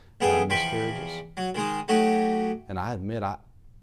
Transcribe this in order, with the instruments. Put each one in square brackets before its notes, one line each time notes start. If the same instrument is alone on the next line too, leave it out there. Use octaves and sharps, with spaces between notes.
[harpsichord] A1 B3 G#4 A4 G5
E2 F3 G5 B5 C#6
F#3
D#3 G#3 D#4
F#3 A3 D#4 F#4 G4